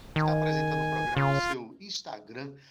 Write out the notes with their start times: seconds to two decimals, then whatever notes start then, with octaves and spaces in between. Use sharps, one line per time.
0.16 D#3 G#5
1.16 C#3 F4